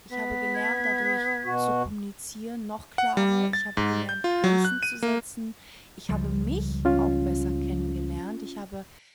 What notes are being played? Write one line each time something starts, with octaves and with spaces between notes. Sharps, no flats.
B3 B6
G#6
B2 F#4
F#5
G3
A6
G#2
G6
F4
F#3
F#6
D#7
A#3
C#2 F3 G3
C#4 F4